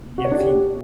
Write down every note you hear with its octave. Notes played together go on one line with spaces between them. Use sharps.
F#4
C#5
D4
G4